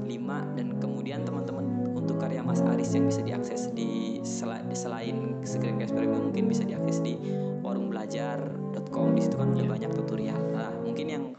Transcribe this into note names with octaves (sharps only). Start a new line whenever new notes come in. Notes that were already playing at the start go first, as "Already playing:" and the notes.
Already playing: C3 G#3
D3 G3 B3
C#3 E3 G#3 B3
B2 F#3 A#3 C#4
A2 F#3 B3
E3 G#3 C#4
C3 F3 A#3 C#4
A2 F3 A3 C#4
B2 G#3 B3
D3 G3 A#3 C#4
A#2 F#3 A#3
B2 F#3 B3
C3 F3 A3 C4
C3 E3 G#3 C4
A2 E3 A3 C#4
D3 G3 A#3
E3 A3 C#4
D3 G3 B3
E3 G3 C4
D#3 G#3 C#4
D3 G3 C4
E3 G3 A#3 C#4
C3 F3 G#3
C#3 E3 A3
E3 A3 C#4
C3 F3 A#3 C#4